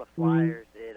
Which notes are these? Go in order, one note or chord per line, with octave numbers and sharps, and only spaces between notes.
E3